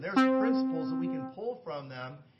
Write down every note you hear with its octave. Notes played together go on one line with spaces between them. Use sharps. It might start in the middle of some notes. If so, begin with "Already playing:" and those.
C4